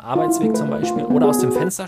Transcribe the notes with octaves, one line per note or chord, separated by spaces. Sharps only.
F4
E4
A3
B4
B4
F4
A#3
B3
G#4
F#4
B4